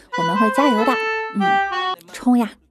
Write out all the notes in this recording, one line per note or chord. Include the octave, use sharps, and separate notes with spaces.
B4
C5
B4
A4
G4
F#4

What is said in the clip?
我们会加油的。嗯，冲呀，